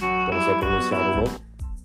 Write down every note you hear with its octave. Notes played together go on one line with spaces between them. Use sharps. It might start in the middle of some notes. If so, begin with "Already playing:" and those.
Already playing: F#2 F#3 F#4
G3 E4
F#4
B3
E4